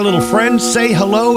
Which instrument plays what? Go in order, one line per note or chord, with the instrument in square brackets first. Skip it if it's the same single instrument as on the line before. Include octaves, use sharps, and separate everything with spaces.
[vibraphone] A#3 F4 B4 F#5 D#6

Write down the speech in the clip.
little friends, say hello